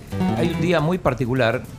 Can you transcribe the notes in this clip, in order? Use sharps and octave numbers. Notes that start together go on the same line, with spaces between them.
G2
F#3
A2
A#2
E3